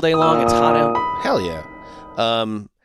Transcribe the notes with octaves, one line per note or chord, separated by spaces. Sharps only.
D#6
A#2 E6
D#6
D#6
B5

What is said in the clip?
day long. It's hot out. Hell yeah. Um,